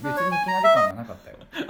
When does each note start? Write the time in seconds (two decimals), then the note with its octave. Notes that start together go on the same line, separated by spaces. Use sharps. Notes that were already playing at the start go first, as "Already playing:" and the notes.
0.03 D4
0.17 C#5
0.32 G#5
0.48 A#5
0.64 E5
0.76 D#5